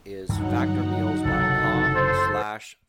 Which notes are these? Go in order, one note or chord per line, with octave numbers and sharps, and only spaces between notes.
G2 D3 E3 F#3 D#4 F#5
F#1 C3 E3 A4
C5